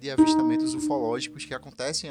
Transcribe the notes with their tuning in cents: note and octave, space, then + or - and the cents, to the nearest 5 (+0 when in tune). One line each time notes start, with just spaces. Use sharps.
D#4 +10
D#4 -40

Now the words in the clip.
de avistamentos ufológicos que acontecem